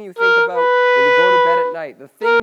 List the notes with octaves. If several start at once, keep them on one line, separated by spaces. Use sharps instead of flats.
A#4
B4
A#4